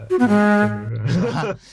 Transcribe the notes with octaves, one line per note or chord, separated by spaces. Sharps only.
F#4
B3
G#3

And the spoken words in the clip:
还确实是